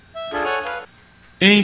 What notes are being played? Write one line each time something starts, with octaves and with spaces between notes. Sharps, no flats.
E5
D4 F4 G#4 A4
A4 C#5 F#5 G#5 F6
B4 F5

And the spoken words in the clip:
Em